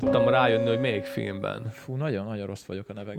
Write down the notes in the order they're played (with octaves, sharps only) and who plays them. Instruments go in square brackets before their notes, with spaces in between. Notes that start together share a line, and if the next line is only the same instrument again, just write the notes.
[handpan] C4 C#5